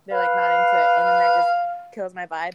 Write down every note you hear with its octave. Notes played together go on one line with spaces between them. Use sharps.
B4 F5